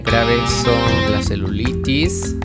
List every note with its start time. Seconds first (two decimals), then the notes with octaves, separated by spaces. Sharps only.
0.07 A#2
0.65 C4